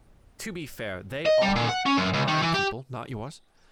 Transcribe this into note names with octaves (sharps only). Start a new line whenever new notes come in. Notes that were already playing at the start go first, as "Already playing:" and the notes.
D#5
G3
A#2
F#5
C#4
F#2
C#2
D#3
E3
G4